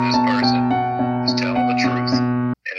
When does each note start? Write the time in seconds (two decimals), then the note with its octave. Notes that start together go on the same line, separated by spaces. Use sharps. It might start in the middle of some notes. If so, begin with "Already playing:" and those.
Already playing: B2 A#5
0.14 B2 A5
0.42 B2 G5
0.71 B2 F#5
0.99 B2
1.28 B2
1.56 B2 F#5
1.84 B2
2.12 B2